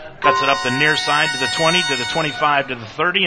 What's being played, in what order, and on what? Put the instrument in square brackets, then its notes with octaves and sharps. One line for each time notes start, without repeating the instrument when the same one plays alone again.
[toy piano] G4 C6 [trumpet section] F#5 [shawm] A#5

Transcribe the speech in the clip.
Cuts it up the near side to the 20, to the 25, to the 30,